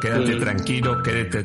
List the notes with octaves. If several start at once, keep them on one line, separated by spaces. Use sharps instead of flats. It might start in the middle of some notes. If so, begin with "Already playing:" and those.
Already playing: E6
A#3
C3
A3
F2 E6
F2